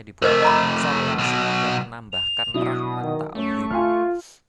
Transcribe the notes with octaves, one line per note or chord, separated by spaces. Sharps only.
F2 A3 A#4 C5 D#5
D#5 A#5 B5
B1 B2
F7
B2 F#3 D4 E4 D#6
D#3
A3 C#4 C#6
F4 G#5 C6 F6